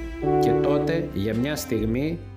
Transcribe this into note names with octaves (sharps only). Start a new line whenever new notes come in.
D3 F#4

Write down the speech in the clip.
και τότε για μια στιγμή